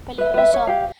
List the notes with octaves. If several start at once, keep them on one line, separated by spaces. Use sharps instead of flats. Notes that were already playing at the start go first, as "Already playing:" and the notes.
B4 E5
B4 E5
C#5
G4 F5